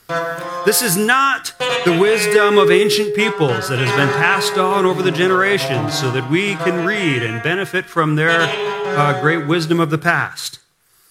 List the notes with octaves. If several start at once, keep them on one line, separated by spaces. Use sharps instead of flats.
E3
F3
B3
A#3
A3
G#3
G3
F#3
G#3
G3
F#3
G3
G#3
G3
F#3
F#3
D3
C#3
C3
B2
C3
C3
D3
D#3
D#3
E3
A3
A#3
A3
G3
G#3
G3
F#3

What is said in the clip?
This is not the wisdom of ancient peoples that has been passed on over the generations so that we can read and benefit from their uh, great wisdom of the past.